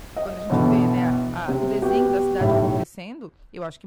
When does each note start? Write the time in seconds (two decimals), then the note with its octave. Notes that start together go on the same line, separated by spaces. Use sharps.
0.16 D#5
0.50 G1 B2 E3 A4
1.48 C3
1.82 B3 F#4 G4
2.40 B1 A2 G3 E4 E5